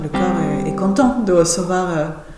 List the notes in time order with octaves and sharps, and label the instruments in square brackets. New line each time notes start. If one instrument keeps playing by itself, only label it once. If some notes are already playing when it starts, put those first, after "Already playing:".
[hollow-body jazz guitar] G3 C4 G4